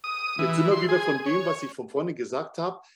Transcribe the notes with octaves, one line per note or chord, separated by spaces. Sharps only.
D#6
E3
C6
G#4
C#5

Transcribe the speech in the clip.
jetzt immer wieder von dem, was ich von vorne gesagt habe.